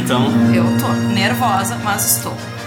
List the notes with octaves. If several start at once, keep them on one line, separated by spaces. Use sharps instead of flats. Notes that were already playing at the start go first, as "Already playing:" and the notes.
Already playing: B2
A#2
G#2
A#2
A#2